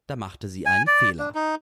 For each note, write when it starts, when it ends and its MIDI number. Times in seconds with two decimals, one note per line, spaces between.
0.66 0.82 80
0.87 1.10 74
1.19 1.29 62
1.35 1.55 63